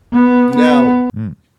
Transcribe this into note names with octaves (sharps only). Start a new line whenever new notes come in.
B3
B3